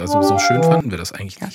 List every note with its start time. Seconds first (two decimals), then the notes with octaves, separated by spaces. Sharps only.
0.06 D4
0.19 G4
0.36 F5
0.52 E3